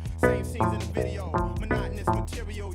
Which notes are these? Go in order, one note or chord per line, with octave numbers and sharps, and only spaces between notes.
B1 B3
A2 F3
B1
A2 F3
B1 B3
A2 F3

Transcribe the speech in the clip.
Same scenes in the video, monotonous material.